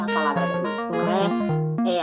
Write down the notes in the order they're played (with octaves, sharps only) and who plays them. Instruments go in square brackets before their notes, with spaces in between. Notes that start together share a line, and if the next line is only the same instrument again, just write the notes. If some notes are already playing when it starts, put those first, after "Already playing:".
Already playing: [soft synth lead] G#3
[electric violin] A#4
[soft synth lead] F3 [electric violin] C#5
[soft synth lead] F3
[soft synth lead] G#3 [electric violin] A#4
[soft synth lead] A#3
[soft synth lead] A#3 [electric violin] G#4
[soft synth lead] F3
G#3
[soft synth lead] F3 [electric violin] F4
[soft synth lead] A#3
G#3
D#3
A#3